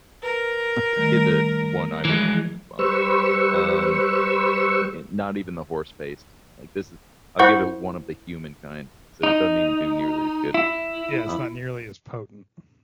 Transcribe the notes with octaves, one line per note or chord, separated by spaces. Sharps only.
A#4 B4
D#3 G3 A3
E3 F3 G#3
G3 B4 C5 C#6 E6
E4 C5 F#5 C#6 G6
D#4
E4